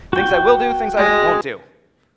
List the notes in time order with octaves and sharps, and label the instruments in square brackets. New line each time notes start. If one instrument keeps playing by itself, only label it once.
[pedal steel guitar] F#4 G5
[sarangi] G#3